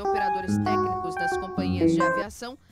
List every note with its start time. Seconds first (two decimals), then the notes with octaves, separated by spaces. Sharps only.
0.05 G4
0.17 G#5
0.48 G#2
0.66 F#4
1.17 G5
1.32 F#4
1.58 F#2
1.81 E3
2.00 C5